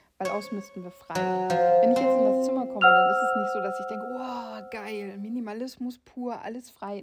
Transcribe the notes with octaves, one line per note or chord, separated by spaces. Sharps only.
C#5
F#3
F3
C4
C5 F#5 E6 F6 F7